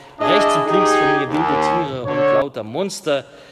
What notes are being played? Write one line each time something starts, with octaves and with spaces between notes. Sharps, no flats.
D4 E4 G#4 D#5
D#4 G4 G#4
D#2
D3 C#5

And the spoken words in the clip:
rechts und links von mir wilde Tiere und lauter Monster.